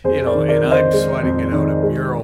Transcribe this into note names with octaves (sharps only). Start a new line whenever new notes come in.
F2 G#4 C5
A#4 D5
D#3
A#4 D5
F2
C5 D#5
G#3
F2
D#3
G#3